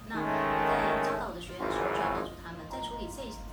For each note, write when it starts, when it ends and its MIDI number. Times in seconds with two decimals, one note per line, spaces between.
0.15 1.23 51
0.15 1.23 56
0.15 1.23 57
0.15 1.23 61
1.60 2.23 32
1.60 2.23 42
1.60 2.23 49
1.60 2.23 52